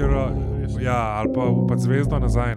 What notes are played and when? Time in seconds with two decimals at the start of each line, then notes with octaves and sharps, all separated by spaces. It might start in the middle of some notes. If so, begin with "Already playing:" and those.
0.01 G#1 C#2
1.24 C4
1.44 B2 F#3
2.05 A1